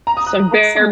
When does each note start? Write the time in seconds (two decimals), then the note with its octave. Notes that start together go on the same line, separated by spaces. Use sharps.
0.07 A#5
0.17 D#6
0.27 F#6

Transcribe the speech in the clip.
some bare Excellent.